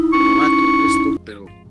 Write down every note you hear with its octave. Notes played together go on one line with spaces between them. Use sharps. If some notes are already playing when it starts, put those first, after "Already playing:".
Already playing: D#4 E4
C#4 C#6